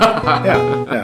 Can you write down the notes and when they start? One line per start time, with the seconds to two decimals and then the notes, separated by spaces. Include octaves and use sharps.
0.23 B2 B3 B4
0.54 G#4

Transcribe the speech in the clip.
Ja, ja.